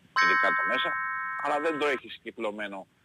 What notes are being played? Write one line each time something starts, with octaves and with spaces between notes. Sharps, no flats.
C6 E6 G6 G#6 A#6 C#7